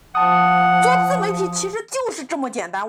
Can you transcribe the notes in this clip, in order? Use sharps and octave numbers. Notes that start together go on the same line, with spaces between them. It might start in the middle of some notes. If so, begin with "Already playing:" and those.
F3 F#5 A5 D#6